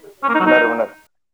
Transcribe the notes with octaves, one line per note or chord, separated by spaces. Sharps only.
C#4
A#3
D#4
F#3
D#4